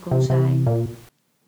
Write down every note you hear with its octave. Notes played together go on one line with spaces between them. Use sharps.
C3
C3
A#2